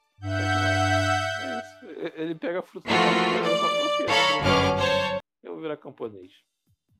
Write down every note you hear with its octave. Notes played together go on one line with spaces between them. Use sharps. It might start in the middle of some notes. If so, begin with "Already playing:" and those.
G2 E5 F#5 G6
E3 F3 A3 A#3 F4 F#4
D5
A4 C#5 F5 A#5 B5
G1 F#2 B2 C#4 D6 F6
C5 C#5 A5